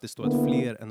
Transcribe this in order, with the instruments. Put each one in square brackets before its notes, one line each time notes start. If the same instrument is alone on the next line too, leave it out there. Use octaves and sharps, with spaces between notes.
[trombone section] D3 A#3 B3 E4